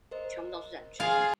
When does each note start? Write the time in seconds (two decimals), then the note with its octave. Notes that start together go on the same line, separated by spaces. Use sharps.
0.11 A#4 C5 D#5
1.00 F4 G#4 F5 G#6